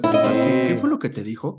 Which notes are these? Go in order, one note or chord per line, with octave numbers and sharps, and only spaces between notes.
E4
D#5
C4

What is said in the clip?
preguntar, ¿qué, qué Sí. fue lo que te dijo?